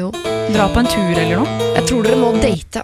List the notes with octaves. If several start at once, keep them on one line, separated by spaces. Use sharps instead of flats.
F4
A2 E4
E3 D4
E3 E4
A2 F4
A2
A#4
E3
E3 A4
A2